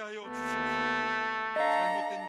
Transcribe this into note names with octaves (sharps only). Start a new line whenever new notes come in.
D#2 A3 B3
D4 A4 D#5 F5 A#5